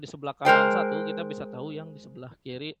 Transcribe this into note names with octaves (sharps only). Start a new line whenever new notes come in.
G#3 A#4 C5 G5